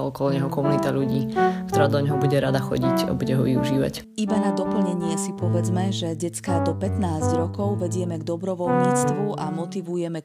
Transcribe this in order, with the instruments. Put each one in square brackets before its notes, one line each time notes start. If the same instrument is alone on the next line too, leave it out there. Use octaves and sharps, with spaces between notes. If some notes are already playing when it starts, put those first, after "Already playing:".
[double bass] E3
[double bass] G3 [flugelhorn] E4
[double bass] A3
[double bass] F#3 [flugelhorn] F#4
[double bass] A2 [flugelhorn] G4
[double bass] C#3 [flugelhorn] F#4
[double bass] G3
[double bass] F#3 [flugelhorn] E4
[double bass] A3
[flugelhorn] D4
[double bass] G3 [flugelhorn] D4
[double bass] G3
G3
A2
[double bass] G2 [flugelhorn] C#4
[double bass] F#2
[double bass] G2 [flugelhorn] B3
[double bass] A2
[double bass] C#3 [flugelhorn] B3
[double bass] D3
F#3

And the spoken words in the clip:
okolo neho komunita ľudí, ktorá do neho bude rada chodiť a bude ho využívať. Iba na doplnenie si povedzme, že decka do 15 rokov vedieme k dobrovoľníctvu a motivujeme